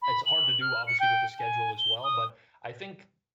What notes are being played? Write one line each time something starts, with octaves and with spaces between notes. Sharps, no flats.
B5
F#7
F6
C#7
G5
G#5
G7
D#6